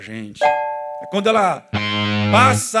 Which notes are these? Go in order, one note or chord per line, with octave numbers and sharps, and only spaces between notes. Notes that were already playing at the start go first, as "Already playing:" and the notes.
D5 F#5 A5
G#2 C6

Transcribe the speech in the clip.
gente, é quando ela passa